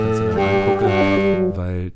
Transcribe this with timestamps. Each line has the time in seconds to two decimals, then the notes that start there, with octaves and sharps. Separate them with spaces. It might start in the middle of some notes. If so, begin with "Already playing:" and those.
Already playing: A2 A4
0.36 G2 G4
0.85 G2 F#4
1.01 D4
1.17 G3
1.33 F#3